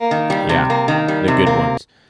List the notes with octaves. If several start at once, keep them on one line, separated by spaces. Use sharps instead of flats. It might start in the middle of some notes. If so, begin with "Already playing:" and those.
Already playing: A#3
D#3
G3
C3
A#3
D#3
G3
C3
A#3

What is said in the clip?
Yeah, the good ones.